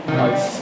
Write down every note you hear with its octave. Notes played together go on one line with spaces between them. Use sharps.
D#3
C3
G3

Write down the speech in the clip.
als